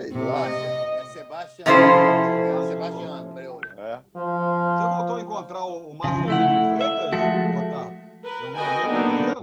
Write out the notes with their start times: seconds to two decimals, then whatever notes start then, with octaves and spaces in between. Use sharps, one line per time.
0.12 C3
0.47 D#5
1.66 C3 F3 C#4 E4 A4 C5
4.16 F3
6.04 C#3 F3
6.28 A3 E4 F#5
6.81 E5
7.13 F3 G#3 A3 F#4
8.25 A#4 B4
8.57 F#4 A4 B4 D#5 G5 G#5
8.86 D3 F#3 A#3 B3 D4 D#4